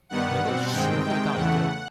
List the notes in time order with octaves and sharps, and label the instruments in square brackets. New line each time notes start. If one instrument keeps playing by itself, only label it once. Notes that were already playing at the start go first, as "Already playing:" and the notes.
[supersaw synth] G2 D#3 G3 B3 F#5
B2 G3 C4
G2 D#3 G#3 C4 G5
C3 D#3 G#3 G5
E2 C#3 E3 A3 F#5